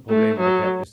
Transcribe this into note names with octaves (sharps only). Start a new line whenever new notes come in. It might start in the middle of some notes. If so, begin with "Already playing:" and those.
A3
F#3